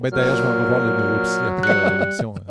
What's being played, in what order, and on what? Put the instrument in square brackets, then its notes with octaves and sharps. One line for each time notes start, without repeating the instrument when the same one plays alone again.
[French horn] A#2 [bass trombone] F#3 [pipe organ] F6
[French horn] G3 [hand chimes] F#6 C#7